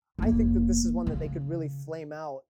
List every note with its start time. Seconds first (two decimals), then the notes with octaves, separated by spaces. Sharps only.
0.19 F1 A#3
1.07 C#3